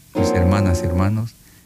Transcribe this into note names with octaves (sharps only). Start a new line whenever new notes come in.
F3 F#3 A#3 C4 D4 D#4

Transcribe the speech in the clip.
mis hermanas y hermanos,